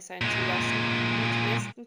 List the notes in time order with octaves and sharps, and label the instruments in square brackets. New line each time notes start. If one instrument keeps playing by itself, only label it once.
[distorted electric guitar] A#2 G#3